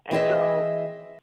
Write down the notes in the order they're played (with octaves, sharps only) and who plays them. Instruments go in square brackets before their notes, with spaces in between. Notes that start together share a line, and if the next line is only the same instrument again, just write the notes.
[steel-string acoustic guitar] E3 C4 G#4 D#5 E5